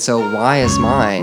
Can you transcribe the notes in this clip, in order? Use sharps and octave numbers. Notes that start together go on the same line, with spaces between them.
A#4
C#2 F#2 C#5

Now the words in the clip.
so why is mine?